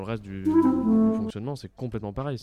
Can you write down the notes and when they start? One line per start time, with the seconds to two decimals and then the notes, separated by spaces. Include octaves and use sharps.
0.45 D#4
0.54 E4
0.63 C4
0.82 A3